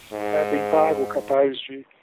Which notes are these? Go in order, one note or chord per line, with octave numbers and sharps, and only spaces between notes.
G#2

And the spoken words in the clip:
né, bem pago, capaz de